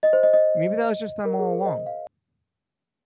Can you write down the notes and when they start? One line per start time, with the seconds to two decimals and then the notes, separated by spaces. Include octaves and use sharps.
0.03 D#5
0.13 C5
0.23 D#5
0.33 D#5
1.25 A#4
1.39 G#4
1.53 A#4
1.61 C5
1.66 D#5
1.86 F5